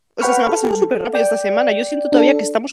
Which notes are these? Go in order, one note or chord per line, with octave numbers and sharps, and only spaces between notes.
B4 F#5 G5 B5 C#6 F6
A4
D5 G5
D4 A4